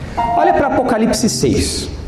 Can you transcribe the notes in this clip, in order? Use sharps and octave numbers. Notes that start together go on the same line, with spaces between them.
F5 A#5
D#5 G5
C3 D#3 A#3